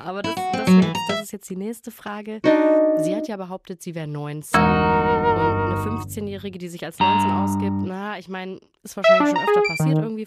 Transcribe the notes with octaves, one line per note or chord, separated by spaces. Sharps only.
E4
F#4
C4
F#3
E3
A#5
E5
D4 D#4 F#4
G1 E2 E3 G#3 D#4 F#4 A#4
G2 A#5
E5
D4
A#5
G#4
D7
D#3